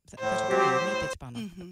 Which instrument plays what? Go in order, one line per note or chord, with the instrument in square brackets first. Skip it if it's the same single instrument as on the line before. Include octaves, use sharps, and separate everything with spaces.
[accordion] A2 [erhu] C5
[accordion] F#3 C4 G4
A2